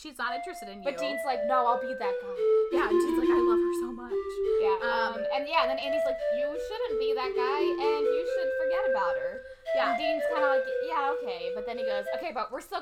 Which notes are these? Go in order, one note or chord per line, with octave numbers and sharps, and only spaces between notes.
F5
E5
D5
C5
B4
A4
F4
G4
F4
E4
F4
G4
A4
C5
D5
E5
F5
E5
D5
B4
B4
A4
G4
A4
G4
F4
A4
B4
C5
E5
F5
E5
D5
B4
C5
B4
B4
B4
C5
E5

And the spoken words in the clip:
she's not interested in you. but Dean's like, "No, I'll be that guy." Yeah. And Dean's like, I love her so much. Yeah. Um. Um, and yeah. And then Andy's like, "You shouldn't be that guy, and you should forget about her." Yeah. And Dean's kind of like, "Yeah, okay," but then he goes, "Okay, but we're still